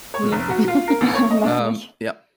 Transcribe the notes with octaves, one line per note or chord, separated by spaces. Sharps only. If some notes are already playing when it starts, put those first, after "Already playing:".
C#5
F1
F#4
F4
A#4
A1
C#5
D#5
D4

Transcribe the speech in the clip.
Nee. Okay. Ähm, ja,